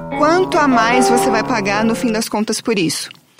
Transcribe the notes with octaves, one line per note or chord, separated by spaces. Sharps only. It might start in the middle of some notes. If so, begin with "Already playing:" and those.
Already playing: E2
C#4
C#3
E2 D#4
F4
F3
G4
C#3
C#2
F3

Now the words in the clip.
Quanto a mais você vai pagar no fim das contas por isso?